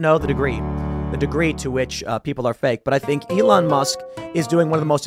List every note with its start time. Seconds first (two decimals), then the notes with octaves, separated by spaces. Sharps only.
0.17 D2 F#3
3.03 A#3
3.30 C4
3.53 C#3
3.69 F#4
4.17 E4
4.39 A#3
4.73 C#3